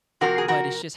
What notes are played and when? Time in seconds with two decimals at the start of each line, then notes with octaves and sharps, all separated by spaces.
0.21 C3 F3 A#3 F#4 A#4
0.38 G#4
0.48 F#4 A#4